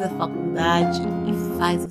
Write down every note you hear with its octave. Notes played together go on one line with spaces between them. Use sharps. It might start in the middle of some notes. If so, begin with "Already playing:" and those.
Already playing: G#3 F#5
C#3
F3
F2
F2 F5
G#3
G#3
F2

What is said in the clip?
a faculdade e faz o